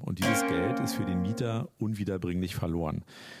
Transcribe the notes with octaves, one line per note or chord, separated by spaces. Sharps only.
A#3 C4 C#4